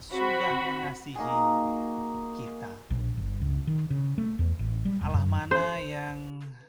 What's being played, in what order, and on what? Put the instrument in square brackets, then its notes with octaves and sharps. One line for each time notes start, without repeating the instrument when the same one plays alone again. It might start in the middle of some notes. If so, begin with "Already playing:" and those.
[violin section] C4 F#4 B5
[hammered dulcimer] A#3 D#4 F#4 G#4
[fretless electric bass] A#1
G1
C#2
D#3
C#3
A3
E2
A1
G3
E1
F#2
[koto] C5